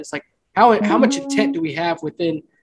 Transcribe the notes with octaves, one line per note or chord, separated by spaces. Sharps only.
A4
G#3
E4
A3
C#4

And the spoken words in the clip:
It's like how how much intent do we have within